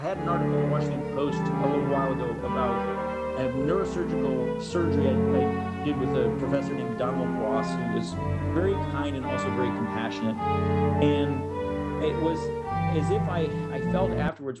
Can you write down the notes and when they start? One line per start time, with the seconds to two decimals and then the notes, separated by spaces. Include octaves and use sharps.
0.11 D2 D3 F#3 A3 G#4
0.69 A#4
0.97 A#4
1.26 D2 C#3 E3 G3 A4
1.54 G#4
1.83 A4
2.40 D#2 D#3 G3 B4
2.96 C5
3.53 C2 C3 E3 A3
4.10 C5
4.39 B4
4.67 F#2 C#3 F#3 A3 A#4
5.24 F#4
5.81 D2 C#3 F#3 A3
6.38 F4
6.95 C#2 C3 F3 G#3
7.52 F4
8.09 G1 F#2 D3 E4
8.66 D#4
9.22 G2 D#3 G3 D4
9.80 D4
10.36 F#2 D3 F#3 A3 G#4
10.94 A4
11.51 D#2 D3 G3 B4
12.07 A#4
12.36 A#4
12.64 G1 G2 E3 G4
13.21 A4
13.78 B1 A#2 F3 A3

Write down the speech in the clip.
had an article in the Washington Post a little while ago about a neurosurgical surgery I, I did with a professor named Donald Ross, who was very kind and also very compassionate. And it was as if I, I felt afterwards